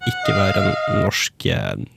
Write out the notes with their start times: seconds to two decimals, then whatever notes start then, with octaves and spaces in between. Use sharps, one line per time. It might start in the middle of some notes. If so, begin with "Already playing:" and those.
Already playing: F#5
0.24 D#5 F5
0.54 D#5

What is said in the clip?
Ikke være en norsk eh,